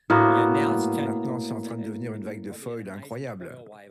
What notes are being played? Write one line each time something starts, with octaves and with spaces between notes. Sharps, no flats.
A2 A#3 B3 F#4